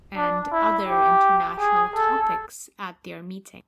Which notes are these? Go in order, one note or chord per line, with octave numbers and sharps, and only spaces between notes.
D4
E4
G4
G#4
A4